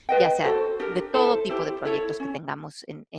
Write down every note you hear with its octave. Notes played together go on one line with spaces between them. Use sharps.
B4 D#5 G5
F#4 A4 C5
D4 G4 A#4
E4 A4 C5
E4 G4 C5
E4 A4 C#5
C#4